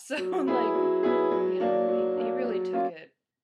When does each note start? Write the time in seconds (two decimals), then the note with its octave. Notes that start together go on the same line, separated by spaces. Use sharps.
0.17 F#3
0.46 B3 E4 G#4
0.75 F#3
1.03 B3 E4 G#4
1.31 F#3
1.60 A#3 D4
1.88 F#3
2.16 A#3 D4
2.44 F#3
2.73 A#3 C#4 F4